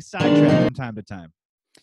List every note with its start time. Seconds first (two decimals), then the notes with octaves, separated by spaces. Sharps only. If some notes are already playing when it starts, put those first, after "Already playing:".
0.20 D#3 G#3 B3 D4
0.48 C3 F3 A#3 D#4